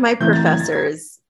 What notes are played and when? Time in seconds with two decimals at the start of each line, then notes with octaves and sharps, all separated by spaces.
0.20 C#3 E3 A3 C4 E4 G6
0.33 A6
0.46 G#6
0.60 A6
0.72 G#6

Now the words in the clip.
my professors